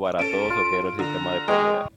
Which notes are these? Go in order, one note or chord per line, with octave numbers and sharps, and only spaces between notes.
C#4 A4 D7
F4
D3 A#5
G#3 D#5 G5 C#6